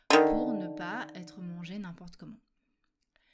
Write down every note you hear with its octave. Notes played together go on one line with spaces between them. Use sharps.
D3 D#3